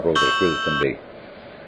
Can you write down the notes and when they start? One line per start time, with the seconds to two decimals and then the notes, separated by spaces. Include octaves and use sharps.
0.15 C#6 E6 G6 F#7 G7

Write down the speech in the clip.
para outras coisas também.